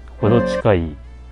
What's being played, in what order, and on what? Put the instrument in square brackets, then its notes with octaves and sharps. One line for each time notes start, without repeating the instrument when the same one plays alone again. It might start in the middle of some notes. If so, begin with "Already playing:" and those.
[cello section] C#3 F#3 A#3 C5 D5